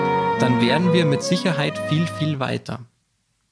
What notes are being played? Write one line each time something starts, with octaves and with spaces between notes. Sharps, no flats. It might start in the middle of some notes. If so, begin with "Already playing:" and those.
Already playing: F2 C#3 F#3 B3 A#4
A#2 F#3 A#3
A#2 F3 G#3 B4
C#3 G#3 B3 C#5
G#2 F#3 B3 D#5